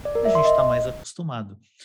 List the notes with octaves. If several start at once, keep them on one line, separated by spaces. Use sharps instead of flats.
D5
A#4
E5
C6
D#5